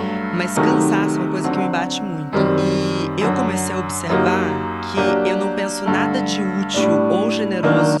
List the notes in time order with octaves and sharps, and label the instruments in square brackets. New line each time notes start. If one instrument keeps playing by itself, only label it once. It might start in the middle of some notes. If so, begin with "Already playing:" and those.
Already playing: [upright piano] G2 F#3 A3
C3 D#3 F#3 A3 D#4
D3 F#3 C4
F#2 D#3 G3 C4
F#2 D3 F#3
F#2 F#3 A#3 D#4 G4
F#3 A#3 D4 G4
G2 D3 A3
A2 G3 D4
D#3 F#3 A#3 D4